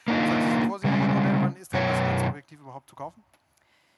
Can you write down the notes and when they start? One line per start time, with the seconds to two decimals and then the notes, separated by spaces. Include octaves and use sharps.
0.08 A#3 D4 D#4 F4
0.84 C#3 G3 G#3 C#4
1.74 F#2 B2 C#5